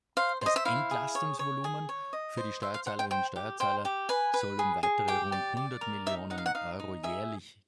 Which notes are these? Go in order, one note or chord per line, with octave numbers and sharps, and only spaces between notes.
C5 F5
C5 D#5
E5
E4 F5
G#4
C#5
C#5
G#4
C#5
D#5
C5
C5 E5
F5
C5 F#5
G5
C5 G5
G4
C5 G5
G4
B4 G#5
B4
G#4
G#4
G4 G5
D5
D5
A#4
D#4 E5
D#4 F#5
F5
F#5
D#4 F5
D#4
G#4 E5